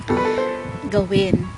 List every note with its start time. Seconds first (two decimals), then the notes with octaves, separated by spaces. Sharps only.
0.09 B2 G3 A4
0.17 B4
0.25 A4
0.38 C5